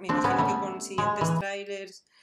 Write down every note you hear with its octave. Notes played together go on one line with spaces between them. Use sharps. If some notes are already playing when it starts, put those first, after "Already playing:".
C4 D4
B3 C#4
G3 A3
G#3
E3